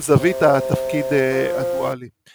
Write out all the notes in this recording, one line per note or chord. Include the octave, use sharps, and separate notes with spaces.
C3
F3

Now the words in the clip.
זווית התפקיד אה, הדואלי.